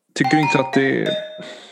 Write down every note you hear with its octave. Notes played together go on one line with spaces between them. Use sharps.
G5
A#5
F5
D#5